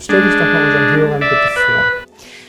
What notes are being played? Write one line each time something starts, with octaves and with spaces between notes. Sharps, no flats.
G#3 D4
D5 E5
B4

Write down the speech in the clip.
Stell dich doch mal unseren Hörern bitte vor.